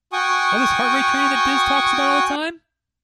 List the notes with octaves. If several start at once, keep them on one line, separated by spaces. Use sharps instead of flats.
F#4 G5 G#5 C#6 D#6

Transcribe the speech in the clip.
all this heart rate training that Diz talks about all the time,